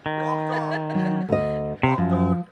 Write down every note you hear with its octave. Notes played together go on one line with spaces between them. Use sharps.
D#3
F#3
D2 D#5
C3
F#2 F3